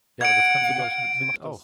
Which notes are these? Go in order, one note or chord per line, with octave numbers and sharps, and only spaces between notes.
F#5 G#6 D7